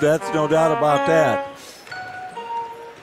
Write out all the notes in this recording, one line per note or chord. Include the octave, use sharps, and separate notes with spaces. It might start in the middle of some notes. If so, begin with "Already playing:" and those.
G3
A#3
C#4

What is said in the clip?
That's no doubt about that.